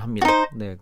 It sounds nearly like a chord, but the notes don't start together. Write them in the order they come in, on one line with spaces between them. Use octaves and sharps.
F#4 D#4 C5